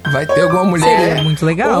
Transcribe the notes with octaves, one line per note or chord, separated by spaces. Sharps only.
G6
C#5
D6
A5
G#4
G7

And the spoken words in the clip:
Vai ter alguma mulher. Seria muito legal.